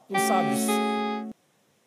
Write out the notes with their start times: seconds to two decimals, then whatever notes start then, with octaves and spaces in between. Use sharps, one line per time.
0.14 A3 C#4 F#4 G4
0.68 G#4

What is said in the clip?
Os sábios.